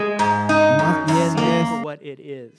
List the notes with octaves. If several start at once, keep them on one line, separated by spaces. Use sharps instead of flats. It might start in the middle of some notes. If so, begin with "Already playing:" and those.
Already playing: G#3
G#2
D#4
F#2
F#2
A#3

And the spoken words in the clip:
sin. We Más might bien see it es, for what it is.